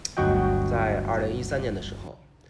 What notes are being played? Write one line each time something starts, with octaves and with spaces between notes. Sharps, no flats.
G1 D2 F#3 F#4 D#5 G5